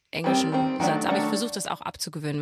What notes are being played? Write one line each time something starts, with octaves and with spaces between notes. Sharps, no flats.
D#3 G3 C4
D#3 G3 C4
D#3 F#3 A3 D4
D#3 F#3 A3 D4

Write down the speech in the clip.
englischen Satz. Aber ich versuche das auch abzugewöhnen,